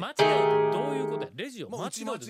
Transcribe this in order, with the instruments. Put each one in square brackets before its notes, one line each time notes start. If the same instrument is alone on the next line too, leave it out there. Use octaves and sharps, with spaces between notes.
[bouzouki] D#3 A3 G4 G#4